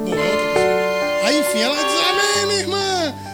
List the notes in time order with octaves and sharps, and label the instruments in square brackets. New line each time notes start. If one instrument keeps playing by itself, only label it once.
[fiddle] F4 C6 [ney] D5
[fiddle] G4 C#5